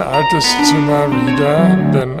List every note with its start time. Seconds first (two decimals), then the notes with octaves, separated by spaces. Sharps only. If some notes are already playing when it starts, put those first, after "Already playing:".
0.14 A#5
0.44 B3
0.59 D4
1.12 C4
1.27 C#5
1.58 F#3
1.79 D2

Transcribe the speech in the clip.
altes Zimmer wieder, denn